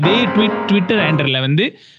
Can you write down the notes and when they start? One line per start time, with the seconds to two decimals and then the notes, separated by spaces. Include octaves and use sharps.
0.03 G#1 F#2 C#3 C4
0.15 C4
0.27 C4
0.38 G#3
0.51 A#3
0.98 C2 A#2 F3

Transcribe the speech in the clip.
அதே ட்வீட் ட்விட்டர் ஹேண்டரில் வந்து